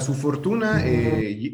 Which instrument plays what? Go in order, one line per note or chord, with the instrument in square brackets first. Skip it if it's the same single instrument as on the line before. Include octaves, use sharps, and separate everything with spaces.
[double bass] F#1 [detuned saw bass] D#3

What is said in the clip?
su fortuna, eh,